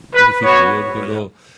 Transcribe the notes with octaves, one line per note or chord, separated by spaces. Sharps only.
B4
B3 F#4 C#5